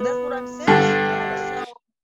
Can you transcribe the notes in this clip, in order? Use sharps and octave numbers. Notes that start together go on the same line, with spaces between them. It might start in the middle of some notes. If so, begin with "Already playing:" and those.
Already playing: B3
G2 D3